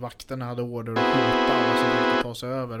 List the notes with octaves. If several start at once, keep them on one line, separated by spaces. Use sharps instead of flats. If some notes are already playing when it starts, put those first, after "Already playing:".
B3 C4 E4 F#4 G#4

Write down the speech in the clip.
vakterna hade order att skjuta alla som försökte ta sig över.